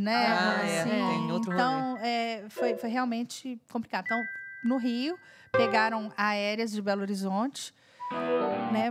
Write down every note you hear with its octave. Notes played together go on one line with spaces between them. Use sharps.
G#5 A5 D#6 F6 G6
C5 G#5 C6 F6 A#6 B6
A#5 B5 C#6
E6 G6 A6 B6
B6
F4 F#4 B4 C#5 D#5 E5
G6 B6
G4 C5
B5
B3 E4
B4
G3 D4 A#4 F#5
A#2 G5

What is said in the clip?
né? Ah, é, assim, é, tem outro Então, é, foi, foi realmente complicado. Então, no Rio, pegaram aéreas de Belo Horizonte, né?